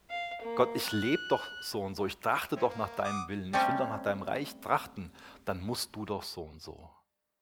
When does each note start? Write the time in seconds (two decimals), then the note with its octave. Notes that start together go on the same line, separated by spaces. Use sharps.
0.10 F5
0.42 A#3
0.87 F#6
2.55 C4 C#4 E4
2.68 A#3
3.04 F#5 D6 D#6
3.53 G3 A3 C4 C#4 C#5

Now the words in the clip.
Gott, ich lebe doch so und so, ich trachte doch nach deinem Willen, ich will doch nach deinem Reich trachten, dann musst du doch so und so.